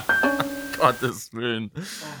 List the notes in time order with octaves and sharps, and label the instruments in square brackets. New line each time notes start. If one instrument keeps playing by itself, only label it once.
[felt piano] G6
[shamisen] C#4 D4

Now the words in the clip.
Gottes Willen.